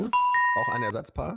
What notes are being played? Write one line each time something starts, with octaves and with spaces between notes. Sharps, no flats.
B5
A#6